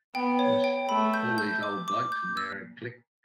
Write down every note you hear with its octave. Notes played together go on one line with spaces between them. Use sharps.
B3 G5
C#5
G5
A3 B5
G6
G6
D6
D6
G6
E6